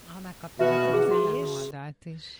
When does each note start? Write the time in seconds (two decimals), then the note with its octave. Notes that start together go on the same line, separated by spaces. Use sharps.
0.59 B2 B3 F#4 B4 E5
0.77 B4
0.93 G#4
1.11 F#4